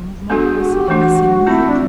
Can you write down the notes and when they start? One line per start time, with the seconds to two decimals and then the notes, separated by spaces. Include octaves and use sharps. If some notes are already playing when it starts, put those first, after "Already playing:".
0.30 G#3 B3 D4 F#4 A4
0.45 G#4
0.59 F#4
0.73 G4
0.88 E3 A3 D4 F#4
1.46 A3 C4 E4 F4
1.69 D4